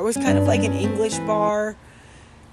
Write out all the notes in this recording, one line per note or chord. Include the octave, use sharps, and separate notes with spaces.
C#4
G2 D4
C#4
G2 D4
C#4
A3 C4
E3